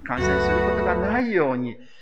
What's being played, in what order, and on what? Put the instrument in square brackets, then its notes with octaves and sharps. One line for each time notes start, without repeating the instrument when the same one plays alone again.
[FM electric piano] C#2 F#2 [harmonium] A3 B3 [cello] F#4 B4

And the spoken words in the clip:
感染することがないように、